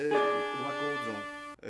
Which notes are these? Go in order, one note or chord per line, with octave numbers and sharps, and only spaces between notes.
D4 G#4 D5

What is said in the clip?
łagodzą